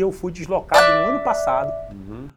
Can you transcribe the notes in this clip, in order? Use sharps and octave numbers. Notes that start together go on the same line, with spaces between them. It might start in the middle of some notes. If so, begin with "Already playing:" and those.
D5 E5 D6 F#6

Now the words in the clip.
eu fui deslocado no ano passado uhum.